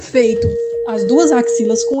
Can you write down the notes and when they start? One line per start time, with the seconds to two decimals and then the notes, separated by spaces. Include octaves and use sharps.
0.13 A#4
0.98 A#4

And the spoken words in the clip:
feito as duas axilas com